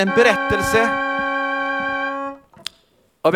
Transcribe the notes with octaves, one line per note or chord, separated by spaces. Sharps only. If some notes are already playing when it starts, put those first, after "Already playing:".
C#4 G5